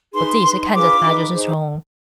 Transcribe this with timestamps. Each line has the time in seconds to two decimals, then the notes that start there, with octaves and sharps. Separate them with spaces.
0.13 D#4 G#4 B4 C6
0.43 D#4 B4
0.73 D4 F4 G#4 B4 D6
1.03 D#4 B4
1.32 D#4 G#4 C5